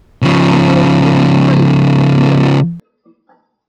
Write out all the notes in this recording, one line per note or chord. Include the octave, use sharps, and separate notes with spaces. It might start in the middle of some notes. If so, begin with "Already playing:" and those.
C#3 F3